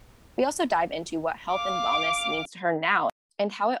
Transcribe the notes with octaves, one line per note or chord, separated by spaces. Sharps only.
F5 D6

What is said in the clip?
We also dive into what health and wellness means to her now and how it